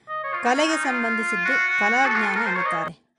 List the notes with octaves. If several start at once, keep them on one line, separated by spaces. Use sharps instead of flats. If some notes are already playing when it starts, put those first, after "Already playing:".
D#5
C#5
F4
D#4
C#4
D#4
F4
F#4
A4
F4
A4
A#4
C5
C#5
D#5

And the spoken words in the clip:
ಕಲೆಗೆ ಸಂಬಂಧಿಸಿದ್ದು ಕಲಾಜ್ಞಾನ ಎನ್ನುತ್ತಾರೆ.